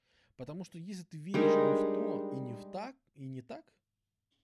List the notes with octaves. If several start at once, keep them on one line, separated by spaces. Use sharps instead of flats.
G3 G#3 D4 D#4 G#4 A#4